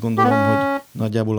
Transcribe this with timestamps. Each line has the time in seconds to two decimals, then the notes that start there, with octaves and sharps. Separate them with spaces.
0.18 G4
0.24 B3
0.30 C#4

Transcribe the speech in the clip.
gondolom, hogy nagyjából